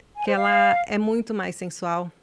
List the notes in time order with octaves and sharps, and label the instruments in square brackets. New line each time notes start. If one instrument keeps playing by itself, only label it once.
[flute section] G#5
C5
F5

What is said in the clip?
que ela é muito mais sensual